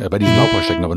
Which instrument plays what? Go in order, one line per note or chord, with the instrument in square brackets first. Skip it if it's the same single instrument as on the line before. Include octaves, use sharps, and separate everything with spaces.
[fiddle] E4